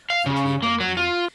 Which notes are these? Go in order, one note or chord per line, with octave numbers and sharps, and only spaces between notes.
F5
C#3
A#3
F#3
F4